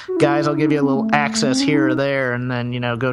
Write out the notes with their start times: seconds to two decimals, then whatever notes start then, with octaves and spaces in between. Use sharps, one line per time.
0.08 F#4
0.17 E4
0.56 D#4
0.69 C#4
0.82 C4
0.95 A3
1.35 A3
1.47 C4
1.60 C#4
1.73 D#4